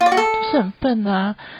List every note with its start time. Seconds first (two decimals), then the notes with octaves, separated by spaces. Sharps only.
0.01 F4
0.06 D5
0.12 F#4
0.17 A4